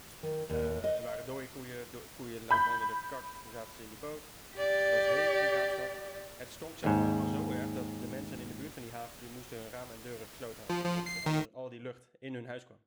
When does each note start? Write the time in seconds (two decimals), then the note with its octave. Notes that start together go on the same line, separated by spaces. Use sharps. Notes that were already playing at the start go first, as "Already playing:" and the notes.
0.23 D#3
0.49 D#2
0.84 D#5
2.51 B5 G6
4.56 G4 D5
6.84 D#2 G#2
10.70 F3
10.85 F3
11.06 C7
11.26 D#3